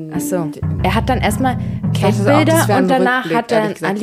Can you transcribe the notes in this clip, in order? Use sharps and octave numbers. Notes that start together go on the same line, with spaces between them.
D4
F#2 D#3
C#2 G2 B2
F1 F2 A#2 G#3
A2 D#3 F#3 G3
A#2 F#3 G#3 A3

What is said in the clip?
Ach so. Er hat dann erstmal das ein und danach Rückblick, hat er gesagt.